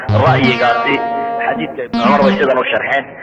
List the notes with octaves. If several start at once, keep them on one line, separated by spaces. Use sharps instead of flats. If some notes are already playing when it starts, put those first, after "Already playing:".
G#2
C3
A#3
A#3
G#3
G3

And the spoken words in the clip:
ra'yigaasi. Xadiidka ibnu cumar bay sidan u sharxeen.